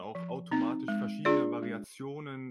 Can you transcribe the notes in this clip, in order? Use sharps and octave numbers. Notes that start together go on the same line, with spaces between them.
F3
C4 D#4
G#3
D4 F4 G#4 D5
G#3